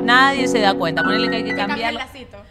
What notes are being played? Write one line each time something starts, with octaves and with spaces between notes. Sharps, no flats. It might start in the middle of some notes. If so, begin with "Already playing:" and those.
Already playing: C#3 F#3 B3
C#3 F#3 B3
F#6
C#3 F#3 B3 E6
A#6
B6